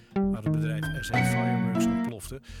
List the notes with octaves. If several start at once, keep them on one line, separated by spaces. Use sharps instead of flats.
G3
D#3
G6
B2 F#3 A#3 F#5 B6 C#7
A#3 E4